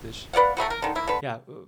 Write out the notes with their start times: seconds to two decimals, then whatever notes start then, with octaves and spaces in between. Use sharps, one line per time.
0.33 B4 D5 F5 F#5
0.57 F#3 A3 B3 F#4
0.70 A#4
0.82 D3 D#3
0.95 A#3 E4
1.07 D3 B4